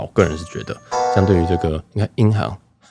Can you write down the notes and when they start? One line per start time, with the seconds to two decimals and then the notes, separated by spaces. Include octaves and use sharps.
0.19 D5 C#6
0.92 B2 A#3 B3 F#4 A4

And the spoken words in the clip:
我个人是觉得，相对于这个，你看银行